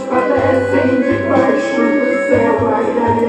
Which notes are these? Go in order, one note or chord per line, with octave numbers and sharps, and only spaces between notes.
B4
C#5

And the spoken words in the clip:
padecem debaixo do céu Ai, ai,